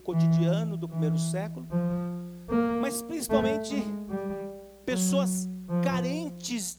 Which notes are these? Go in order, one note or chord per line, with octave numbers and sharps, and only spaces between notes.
E3
E3
F3
A#3
A3
G#3
G3
F#3
F3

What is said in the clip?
cotidiano do primeiro século, mas principalmente pessoas carentes